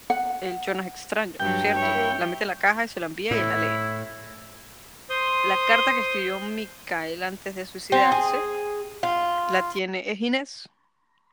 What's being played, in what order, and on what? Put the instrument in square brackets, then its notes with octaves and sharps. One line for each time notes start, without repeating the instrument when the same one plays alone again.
[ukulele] F#5
[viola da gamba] G2 F#3 [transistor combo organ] G5
[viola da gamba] E4 C#5
[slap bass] A2 [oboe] E4
[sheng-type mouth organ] C5 C6 D#6
[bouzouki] C4
G#4
F4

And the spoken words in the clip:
el Jonas extraño, ¿cierto? La mete en la caja y se la envía y él la lee. La carta que escribió Micael antes de suicidarse la tiene es Inés.